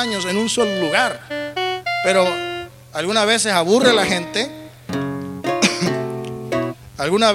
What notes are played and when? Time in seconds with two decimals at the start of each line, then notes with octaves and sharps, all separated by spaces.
0.04 B5
0.59 D5
1.30 D4
1.57 F#4
1.87 F5
2.25 F4
3.82 A3 B3 D4 F#4
4.12 D#4
4.89 F#2 C#3
5.44 D#4 F4 C#5
5.86 C3 A3 F#4
6.52 B2 E4 F#4 C#5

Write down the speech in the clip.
años en un solo lugar, pero algunas veces aburre a la gente. algunas